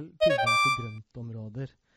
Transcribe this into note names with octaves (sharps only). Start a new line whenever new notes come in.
D#5
C#5
G5
D6